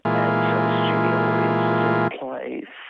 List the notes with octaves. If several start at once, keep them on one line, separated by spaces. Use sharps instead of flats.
A#2 E3 G#3 F4